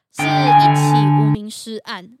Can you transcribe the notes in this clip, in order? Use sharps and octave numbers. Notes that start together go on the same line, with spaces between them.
D3 G5
G#5
D3